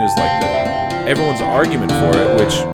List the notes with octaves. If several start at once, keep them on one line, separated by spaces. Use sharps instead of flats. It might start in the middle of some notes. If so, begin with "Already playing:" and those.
Already playing: G5 A5
C4 F5
C4 D5
E5
C4 F5
G5
F3
C4
E2 G5
E2
D3 F5
D5
D3 D5
C5
E2